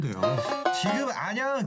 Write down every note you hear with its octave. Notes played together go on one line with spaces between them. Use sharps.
F3 D#5
D5
G#3
C#4 D5
F3 F#5
G#3 C#4